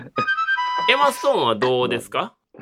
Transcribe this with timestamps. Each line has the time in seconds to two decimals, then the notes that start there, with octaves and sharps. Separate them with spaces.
0.16 D#6
0.27 G6
0.37 E6
0.47 G6
0.57 B5